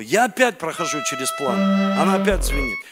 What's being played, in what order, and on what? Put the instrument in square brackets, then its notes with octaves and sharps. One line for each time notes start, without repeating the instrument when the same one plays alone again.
[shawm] E5
[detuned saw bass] G3
F1
[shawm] C#6